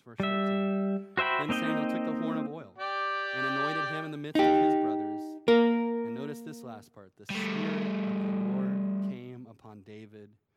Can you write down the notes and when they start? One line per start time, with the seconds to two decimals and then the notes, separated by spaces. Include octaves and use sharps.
0.20 G3 E5
1.17 F#4 C5 E5 G5 B5
1.49 A#3 C4 D#4 D#5 G5
2.78 G4 D5 G5
4.35 D#4 G4
5.48 A#3 A#4
7.30 G3 A3